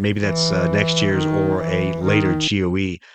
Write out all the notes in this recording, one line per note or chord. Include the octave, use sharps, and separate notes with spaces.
E3
D#3
E3
D#3